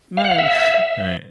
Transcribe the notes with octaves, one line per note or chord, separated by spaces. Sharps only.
F5
F#5
F5
E5